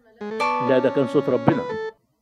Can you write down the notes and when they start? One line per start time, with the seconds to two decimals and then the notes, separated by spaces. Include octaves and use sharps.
0.21 G#3
0.31 A3
0.40 B3 D5 A5 C#6
0.67 C#4
1.52 B4
1.69 A4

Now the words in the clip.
لا ده كان صوت ربنا.